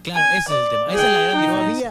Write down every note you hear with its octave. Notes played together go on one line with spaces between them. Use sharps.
G#5
D5
G#4 G5
D#4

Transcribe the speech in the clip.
Claro, ese es el tema. Esa es la gran No diferencia.